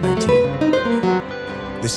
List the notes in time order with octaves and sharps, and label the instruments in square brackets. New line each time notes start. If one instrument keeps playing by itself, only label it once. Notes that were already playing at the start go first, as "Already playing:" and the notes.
[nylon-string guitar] F#3
A3
B4
C#3
D#4
C5
A#3
F#3